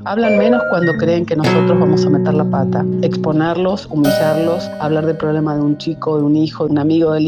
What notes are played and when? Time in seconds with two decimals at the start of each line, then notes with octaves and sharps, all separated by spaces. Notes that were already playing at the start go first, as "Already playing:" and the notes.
0.24 C5 D#5 D7
0.37 B4
0.53 F6
0.82 C#3 A#6
0.95 A3
1.44 B2 F#3
4.04 G3 D#5 F#5 G5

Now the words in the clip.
Hablan menos cuando creen que nosotros vamos a meter la pata. Exponerlos, humillarlos, hablar del problema de un chico, de un hijo, de un amigo del